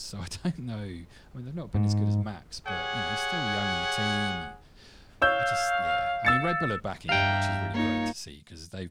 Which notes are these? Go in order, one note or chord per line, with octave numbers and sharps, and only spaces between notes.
G#2
G4 G#4 C#5 F#5
C#5 F5 E6 G6
E6 A6 C#7
G2 G4 E5 F5 G5 A#5
A#3 D#4 F4 C#5